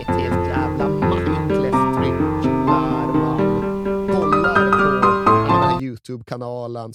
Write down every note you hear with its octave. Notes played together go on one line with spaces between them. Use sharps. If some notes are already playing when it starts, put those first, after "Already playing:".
Already playing: A5
F2
F2
D#3
G3
F2
D#3
G3
C3 A#5 D6
F2
D#3
C3
D#3 A5 C6
C3
D#3
G3
G3
G3
G3
D6
G3 D#6
F6
G3 D#6 G6
D#6
G3 D6 F6
G3 C6 D#6
A2 C6 D#6
F3 A5 C6
A5